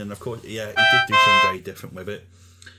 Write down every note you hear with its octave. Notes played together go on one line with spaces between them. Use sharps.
E5 G5
C5 E5 C6